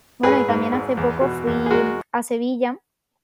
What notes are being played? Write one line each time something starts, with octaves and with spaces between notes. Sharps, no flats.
G#1 G#4 B4
G#2
G#1
E2
B2
E2
G#4
G#3 F#4 A#4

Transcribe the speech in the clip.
Bueno, y también hace poco fui a Sevilla,